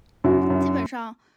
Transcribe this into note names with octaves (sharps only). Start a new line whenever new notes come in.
F#2 E4 F#4
F#2